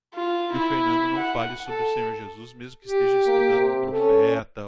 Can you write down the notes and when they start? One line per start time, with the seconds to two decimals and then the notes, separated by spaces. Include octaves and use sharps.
0.14 F4
0.52 E4
1.17 F#5
1.68 A4
2.85 G4
3.27 A#3
3.56 C3
3.93 C#4 A4